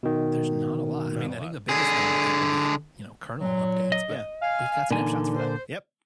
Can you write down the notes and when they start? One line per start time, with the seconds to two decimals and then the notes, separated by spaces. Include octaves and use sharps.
0.03 B2 D#3
1.69 D3 G#4
3.40 A#2 F#3
3.92 D#5
4.42 F5 G#5
4.91 A#2 D3 E3 D#4 G#5
5.36 C5